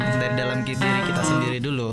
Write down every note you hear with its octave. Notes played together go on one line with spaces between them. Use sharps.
G#3
G3
F3
D#3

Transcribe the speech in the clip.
dari dalam diri kita sendiri dulu.